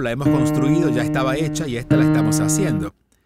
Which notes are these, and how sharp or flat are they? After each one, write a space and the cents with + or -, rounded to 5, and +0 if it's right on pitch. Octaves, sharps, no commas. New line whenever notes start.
D#3 -45
D#3 -20